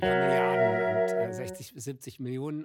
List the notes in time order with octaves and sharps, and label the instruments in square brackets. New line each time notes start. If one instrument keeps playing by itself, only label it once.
[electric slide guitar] F#3 [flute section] A#4 E5